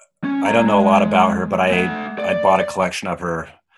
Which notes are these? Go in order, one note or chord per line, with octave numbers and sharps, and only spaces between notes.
C#4
G#3 A#5
G#3
A3 F#5
D5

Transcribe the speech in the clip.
I don't know a lot about her, but I I bought a collection of her